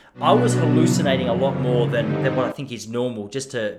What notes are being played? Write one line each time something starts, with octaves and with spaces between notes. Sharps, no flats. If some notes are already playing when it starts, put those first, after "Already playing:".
B2 F#3 B3 D4 F#4
F#2 C#3 E3
F2 C#3 E3
G2 D3 G3 C4 D#4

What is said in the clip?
I was hallucinating a lot more than, than what I think is normal just to